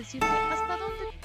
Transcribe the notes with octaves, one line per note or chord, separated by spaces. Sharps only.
A4